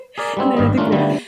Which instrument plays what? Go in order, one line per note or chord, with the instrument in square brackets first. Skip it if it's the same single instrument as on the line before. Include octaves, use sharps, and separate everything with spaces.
[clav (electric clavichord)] G#4 A#4 D5
G3 G#3 B3 C4
G#1 G2 G3 D#5
A3 A#3 C#4 D4 F4
D3 G3 A3 B3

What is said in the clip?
ah. no, no te creo.